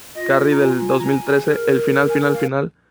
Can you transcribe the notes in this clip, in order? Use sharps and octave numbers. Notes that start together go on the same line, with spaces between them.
F4 D#5
A#5
G#5
G#5
A#5
G#5
G#4
A#4
G#5
F5